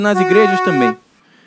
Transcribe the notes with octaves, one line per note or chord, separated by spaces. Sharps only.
F#4